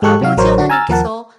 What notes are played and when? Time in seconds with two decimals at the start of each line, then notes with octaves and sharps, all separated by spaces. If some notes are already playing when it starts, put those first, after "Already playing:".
0.02 G#2 G#3 G4 A4 C#6 F#6
0.21 C3 F#3 F#4 F5
0.37 A1 F#3 A#4 C5 C#5
0.58 D3 D4 F#4
0.70 G#5 A#5 E6 F6 A6
0.89 D#2 F3 A#4 F#5 A5